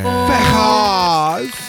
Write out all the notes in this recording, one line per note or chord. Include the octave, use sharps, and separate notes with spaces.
B3